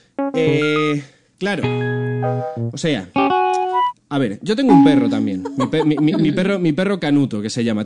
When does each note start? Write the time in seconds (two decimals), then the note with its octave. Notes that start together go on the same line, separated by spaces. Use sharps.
0.19 C#4
0.34 C4
0.47 C#3
0.62 F6
0.76 D#6
1.63 B2 G#4
1.81 G#6
2.23 B4 D#5 G5
2.57 A#2
3.16 C#4 G4
3.30 F#4 G#5
3.72 B5
4.69 C#4 G#5